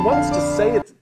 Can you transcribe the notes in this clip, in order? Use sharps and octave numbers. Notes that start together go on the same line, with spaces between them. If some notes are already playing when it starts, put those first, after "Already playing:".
Already playing: F2 D3 A5 B5
D3 F5
D5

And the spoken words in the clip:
wants to say it